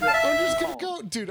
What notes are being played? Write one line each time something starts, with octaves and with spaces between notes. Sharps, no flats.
F5
A5
E5